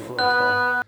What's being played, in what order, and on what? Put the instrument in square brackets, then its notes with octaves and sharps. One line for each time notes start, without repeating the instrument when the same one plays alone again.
[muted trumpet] B3 [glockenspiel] F#6